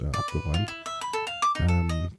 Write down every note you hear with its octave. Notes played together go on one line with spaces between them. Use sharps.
D5
B4
F4
E4
E5
B5
A4
F5
D6
D#4
A4
D#5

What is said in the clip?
äh, abgeräumt. Ähm,